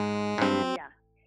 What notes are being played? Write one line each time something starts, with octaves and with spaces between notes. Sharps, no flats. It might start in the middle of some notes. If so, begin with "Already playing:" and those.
Already playing: G#2 G#3
G#2
G2 C4